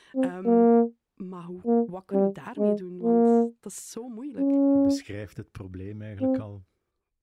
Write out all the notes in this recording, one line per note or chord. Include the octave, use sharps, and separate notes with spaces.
C4
A#3
A#3
G3
G#3
A#3
C#4
C4